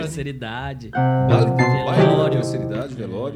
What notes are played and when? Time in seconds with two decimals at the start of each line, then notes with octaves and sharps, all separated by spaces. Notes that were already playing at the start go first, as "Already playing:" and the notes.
0.93 C3 F#5 G6
1.30 A#2
1.59 B2 A5 C6 C7
1.96 D#3 F#3 E4 G4 D#5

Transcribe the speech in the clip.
terceira idade. Baile, da- baile da Velório. terceira idade, velório.